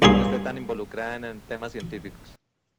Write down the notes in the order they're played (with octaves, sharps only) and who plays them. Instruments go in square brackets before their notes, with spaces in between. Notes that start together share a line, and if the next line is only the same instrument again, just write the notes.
[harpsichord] B1 G2 A#3 G#4 C6